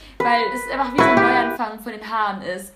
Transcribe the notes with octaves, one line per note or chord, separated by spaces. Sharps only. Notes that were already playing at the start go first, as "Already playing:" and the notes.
B4
E4 F#4 B4
G4